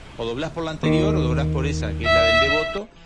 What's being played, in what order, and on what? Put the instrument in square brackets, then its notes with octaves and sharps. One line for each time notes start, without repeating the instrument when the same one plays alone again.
[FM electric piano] D#2 D#3
[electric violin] E5